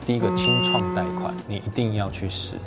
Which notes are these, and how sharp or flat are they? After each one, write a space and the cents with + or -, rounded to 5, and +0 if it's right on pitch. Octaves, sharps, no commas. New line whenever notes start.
F#3 -35